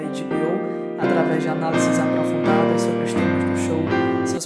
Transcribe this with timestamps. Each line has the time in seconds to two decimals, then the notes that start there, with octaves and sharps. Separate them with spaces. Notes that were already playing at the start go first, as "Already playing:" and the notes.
Already playing: D3 G3 C4 G4
0.31 F3 A#3 D#4 G4
1.02 D3 G3 C4 F4
1.73 A#2 F3 C4 D#4
2.44 A#2 G3 A#3
3.16 G2 F3 C4
3.87 A2 F3 C4 G4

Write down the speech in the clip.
HBO através de análises aprofundadas sobre os temas do show, seus